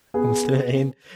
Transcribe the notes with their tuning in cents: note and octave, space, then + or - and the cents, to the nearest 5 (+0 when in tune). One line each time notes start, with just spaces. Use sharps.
B3 +0 G#4 +0